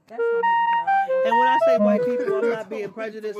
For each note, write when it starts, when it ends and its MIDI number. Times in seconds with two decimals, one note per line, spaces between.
0.19 0.40 70
0.43 0.64 82
0.67 0.80 82
0.87 1.02 79
1.09 1.29 72
1.32 1.60 82
1.61 1.76 76
1.79 1.98 56
1.98 2.26 71
2.26 2.37 67
2.42 2.52 70